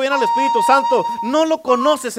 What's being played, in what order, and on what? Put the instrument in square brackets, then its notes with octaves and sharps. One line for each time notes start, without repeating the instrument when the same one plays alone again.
[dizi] C6
A#5
C#6
C6